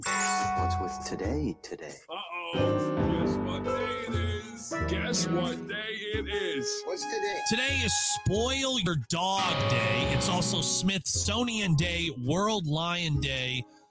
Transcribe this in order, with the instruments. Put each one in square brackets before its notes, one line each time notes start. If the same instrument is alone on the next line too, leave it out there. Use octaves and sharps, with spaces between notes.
[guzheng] G3 F#4 A4 B4
[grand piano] D#3 F#3 C4 D4
G2 B2 E3 G3
G1 G2
A4 B4 C5 E6
A4
A#2
[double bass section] D#3 F3 A3 [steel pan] E4 D5 E5
[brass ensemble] E2 [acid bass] F#3
[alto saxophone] G#4
G#5
[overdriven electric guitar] B1 D#5 [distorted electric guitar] G#2 C#3 [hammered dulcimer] C#4 F#4 G4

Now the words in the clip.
What's with today today? Uh oh. Guess what day it is? Guess what day it is? What's today? today is Spoil Your Dog Day. It's also Smithsonian Day, World Lion Day,